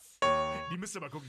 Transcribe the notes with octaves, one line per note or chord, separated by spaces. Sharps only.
D#2 C#5